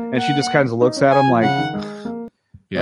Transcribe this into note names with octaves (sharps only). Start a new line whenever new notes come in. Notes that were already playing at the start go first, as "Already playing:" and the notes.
Already playing: A#3
F#5
D#4
C#4
G#5
F3
C#3 F#5
D#3
G#3
A#3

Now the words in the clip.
And she just kind of looks at him like, Yeah.